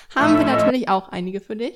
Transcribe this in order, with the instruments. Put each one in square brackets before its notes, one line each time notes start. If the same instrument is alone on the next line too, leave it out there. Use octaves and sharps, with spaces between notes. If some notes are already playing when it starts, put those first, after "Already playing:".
[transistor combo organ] A2 F3 A3 C#4 E4 [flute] E5
[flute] D#5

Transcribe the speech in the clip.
haben wir natürlich auch einige für dich.